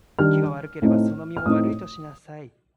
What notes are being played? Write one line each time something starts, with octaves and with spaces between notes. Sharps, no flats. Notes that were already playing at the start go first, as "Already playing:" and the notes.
D#3 G3 D4 F6
A2 A3 C4 D#4
F6
A2 A3 C4 D#4 D#6